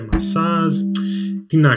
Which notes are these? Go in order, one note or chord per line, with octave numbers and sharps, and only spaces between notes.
G3 E4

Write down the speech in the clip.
μασάζ, τι να